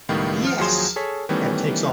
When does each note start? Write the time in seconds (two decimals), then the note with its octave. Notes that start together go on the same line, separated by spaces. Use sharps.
0.09 C#2 A2 D#3 G3 B3
0.43 F3 F4 F6
0.58 D#2 F3 F#3 G#4 C6 E7
0.96 G#4 A4 C#5 B6
1.29 D#3 E3 G3 A3 B3 C#4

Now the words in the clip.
yes, and takes off.